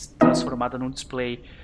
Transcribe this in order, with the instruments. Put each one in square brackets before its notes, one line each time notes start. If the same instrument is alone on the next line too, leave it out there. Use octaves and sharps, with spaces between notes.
[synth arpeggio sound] E3 F#3 B3 C4 D#4 D#5